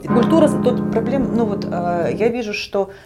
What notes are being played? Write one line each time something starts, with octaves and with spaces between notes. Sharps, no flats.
F2 G#2 D3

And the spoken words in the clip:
И культура, тут проблема, ну вот э, я вижу, что